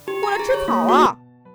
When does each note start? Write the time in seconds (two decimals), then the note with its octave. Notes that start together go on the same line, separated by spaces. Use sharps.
0.08 G4
0.23 A#5
0.39 G#4
0.54 C#5
0.68 A#3
0.89 F#4